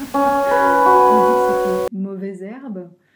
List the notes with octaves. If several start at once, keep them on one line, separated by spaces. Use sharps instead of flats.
C#4
B4
F#4